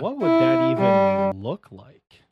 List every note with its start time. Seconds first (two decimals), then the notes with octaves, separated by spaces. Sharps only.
0.22 E4
0.78 G3